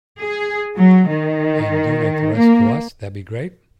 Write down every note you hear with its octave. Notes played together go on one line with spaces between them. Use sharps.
G#4
F#3
D#3
A#3